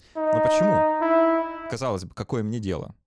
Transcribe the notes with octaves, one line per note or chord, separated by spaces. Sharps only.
D#4
E4